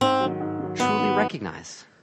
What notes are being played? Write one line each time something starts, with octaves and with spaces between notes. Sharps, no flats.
G#2 C4
F#3
D#3
G#2
D#3 F#3
G#2 B3
D#3 F#3